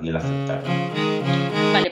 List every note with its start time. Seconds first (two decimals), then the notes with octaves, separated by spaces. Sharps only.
0.20 C#3
0.64 C#3 F3
0.93 D#3 G#3
1.23 C#3 F3
1.53 D#3 G#3